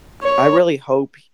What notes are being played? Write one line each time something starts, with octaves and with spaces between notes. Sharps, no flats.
C#5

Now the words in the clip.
I really hope